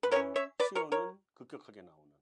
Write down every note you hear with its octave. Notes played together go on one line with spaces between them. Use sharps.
B4
E3 A#3 C#4 A#4 C#5
C#5 E5
B4 D5
A#4 C#5
A#4 C#5